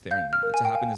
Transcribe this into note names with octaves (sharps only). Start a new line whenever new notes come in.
F5 G6
F6
A#4
G#5
G5
F5 G#5